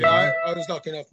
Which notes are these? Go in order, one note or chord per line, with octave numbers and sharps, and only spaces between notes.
E5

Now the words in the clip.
Yeah, I, I, was lucky enough.